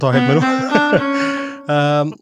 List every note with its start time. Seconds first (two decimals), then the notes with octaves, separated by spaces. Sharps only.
0.13 B3
0.41 C4
0.70 D4
0.98 C#4